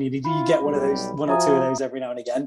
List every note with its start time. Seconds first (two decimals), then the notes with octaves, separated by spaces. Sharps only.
0.25 E4 F4 B5
0.63 B1 G3
1.28 F3 F#4 E5 G#5 A#5 D#6